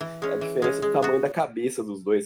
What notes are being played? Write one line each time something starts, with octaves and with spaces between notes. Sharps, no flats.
E3
G#3 C#4
E3
G#3 C#4
G#3
B3 F#4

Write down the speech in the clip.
é, a diferença do tamanho da cabeça dos dois.